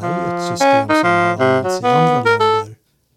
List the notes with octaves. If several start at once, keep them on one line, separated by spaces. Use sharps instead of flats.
F3
C#4
D#4
F3
C3
F#3
B3
A#4
A4